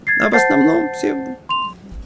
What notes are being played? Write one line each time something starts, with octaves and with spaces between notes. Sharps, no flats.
G#6 A6 C7
C5 F#5 A5 G6 A6 C7
C6 F7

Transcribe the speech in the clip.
А в основном все...